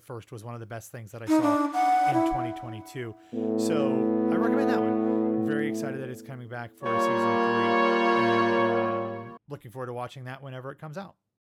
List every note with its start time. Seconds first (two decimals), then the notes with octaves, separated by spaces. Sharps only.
1.28 D#4
1.42 D4
1.73 F#5
2.13 E4
3.34 A2 B3
6.84 G3 A#3 F4 C#5